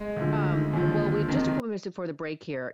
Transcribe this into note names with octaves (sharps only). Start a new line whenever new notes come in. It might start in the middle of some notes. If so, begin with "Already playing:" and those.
Already playing: G#3
D2 D3 F3
D#2 D3 F3
F2 C3 D#3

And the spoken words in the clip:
Um, well, we have just a couple minutes before the break here.